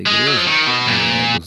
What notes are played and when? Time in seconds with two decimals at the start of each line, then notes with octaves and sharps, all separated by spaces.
0.07 G#3
0.27 F#3
0.37 F3
0.47 D#3
0.68 B2
0.87 A#2